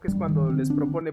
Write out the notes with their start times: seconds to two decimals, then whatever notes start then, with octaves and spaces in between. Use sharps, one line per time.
0.08 G2 G3
0.28 D#3
0.50 D3 C4
0.70 D4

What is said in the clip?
Que es cuando les propone,